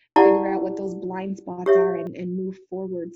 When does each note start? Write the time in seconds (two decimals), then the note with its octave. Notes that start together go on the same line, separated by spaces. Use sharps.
0.16 E4 G4 D5 F#5 A5
1.66 G4 C#5 E5